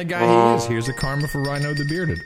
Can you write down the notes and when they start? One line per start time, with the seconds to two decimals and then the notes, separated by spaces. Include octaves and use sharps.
0.17 A#2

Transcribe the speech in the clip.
of guy he is. Here's a karma for Rhino the Bearded,